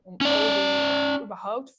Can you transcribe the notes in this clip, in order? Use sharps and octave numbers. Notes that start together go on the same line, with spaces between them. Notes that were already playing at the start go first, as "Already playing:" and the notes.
C#4 D5